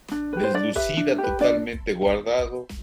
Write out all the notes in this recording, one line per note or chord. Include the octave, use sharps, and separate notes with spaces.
D4
G4 B4
C5
D4 D5
G4 B4 E5
D4
G4 B4
D4 D5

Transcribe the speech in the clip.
deslucida totalmente guardado,